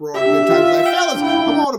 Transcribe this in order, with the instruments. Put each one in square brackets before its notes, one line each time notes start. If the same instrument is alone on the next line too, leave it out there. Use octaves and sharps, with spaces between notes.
[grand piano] G4 [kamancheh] E5
[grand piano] D4
G4
F4
[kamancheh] G5
[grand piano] D4
[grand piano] E4 [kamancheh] G5
[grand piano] E4
D4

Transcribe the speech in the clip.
roaring good time. He's like, fellas, I want